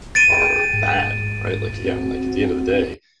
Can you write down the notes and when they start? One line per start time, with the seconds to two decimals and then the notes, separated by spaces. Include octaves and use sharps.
0.15 A6 D7 D#7
0.32 G#4 G5
0.73 G#2
1.85 C4 F#4